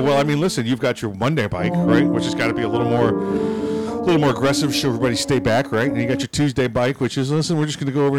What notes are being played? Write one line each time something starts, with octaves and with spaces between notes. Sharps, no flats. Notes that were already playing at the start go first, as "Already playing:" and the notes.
Already playing: A3
F3
D4
E4
F4
A#3
G3
A3
A3
A#3
C#4
D4
C#4
C#4
C#4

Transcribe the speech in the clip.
Well, I mean, listen, you've got your Monday bike, right? Which has got to be a little more, a little more aggressive. Show everybody stay back, right? And you got your Tuesday bike, which is listen, we're just going to go over